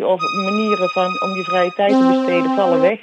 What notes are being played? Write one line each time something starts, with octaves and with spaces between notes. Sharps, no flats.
D#6
C4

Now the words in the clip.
of manieren van om je vrije tijd te besteden vallen weg.